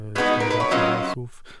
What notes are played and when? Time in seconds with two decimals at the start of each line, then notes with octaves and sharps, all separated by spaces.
0.15 B2 G#3 B3 D#4 B4
0.40 A#4
0.50 B4
0.60 C#5
0.71 F#3 C#4 F4 D#5